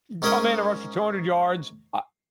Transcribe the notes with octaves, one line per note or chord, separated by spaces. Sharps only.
G#2 C#4 G#4 A#4 D#5 D#6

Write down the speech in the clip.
come in and rush for 200 yards. I